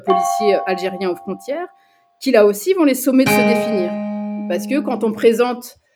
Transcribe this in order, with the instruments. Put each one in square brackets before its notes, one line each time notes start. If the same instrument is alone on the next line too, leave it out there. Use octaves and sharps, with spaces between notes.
[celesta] F5 G5 C#6
[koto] G#3 G5